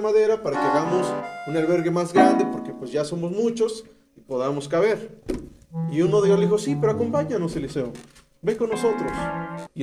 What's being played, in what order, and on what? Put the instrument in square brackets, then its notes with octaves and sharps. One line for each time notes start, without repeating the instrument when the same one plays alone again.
[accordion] C#4 D4 F4 F#4
D3 G3 G#3 B3
F5
[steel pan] A3 B3 E4 [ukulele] C#4 D#5 F#5
[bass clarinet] E3
D#3
F3
D3
G2
D#3
[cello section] E3 [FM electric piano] G#3 B3 [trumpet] C#4 [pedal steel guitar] C5
[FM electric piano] D5 A5 F6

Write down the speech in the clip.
madera para que hagamos un albergue más grande, porque pues ya somos muchos y podamos caber. Y uno de ellos le dijo, sí, pero acompáñanos, Eliseo, ve con nosotros. Y